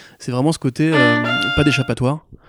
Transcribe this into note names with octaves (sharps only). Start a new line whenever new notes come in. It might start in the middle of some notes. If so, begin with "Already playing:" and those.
D4
F5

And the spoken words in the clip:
C'est vraiment ce côté euh, pas d'échappatoire,